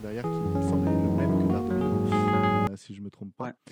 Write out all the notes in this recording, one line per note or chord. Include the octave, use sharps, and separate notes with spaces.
E3 G#4
F#2
C#4
F#2
E3 D#4
F#2
E4
F#2
A#3 F#4
F#3
G#4
G#2
G#2 G#4
G#4
F#3
G#4